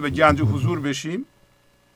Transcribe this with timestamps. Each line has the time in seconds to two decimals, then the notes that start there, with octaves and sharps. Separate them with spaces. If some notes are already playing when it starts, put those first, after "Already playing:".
0.11 F2
0.28 F2
0.42 A#2
0.46 G#2
0.62 A#2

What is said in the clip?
به گنج حضور بشیم